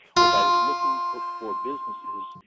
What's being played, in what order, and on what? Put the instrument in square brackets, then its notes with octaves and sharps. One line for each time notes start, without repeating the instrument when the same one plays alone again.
[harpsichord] F4 [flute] C6